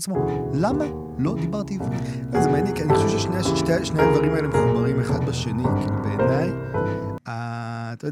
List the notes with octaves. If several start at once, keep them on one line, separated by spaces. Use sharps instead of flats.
E1 D2 C#3 E3 F#4 G#4
D#2 D#3
C#2 C#3 E3
C2 A#2
F1 E2 B2 F#4 G#4
G#1 G2 E3 G4 A4
D#2 C#3 E3
D2 C#3 E3 G#4 A#4
B1 A#2 G#4 A#4
F1 E2 B2
G#1 G2 D3
C2 C3 E3 A#4 C5
G#1 G2 E3 A4 B4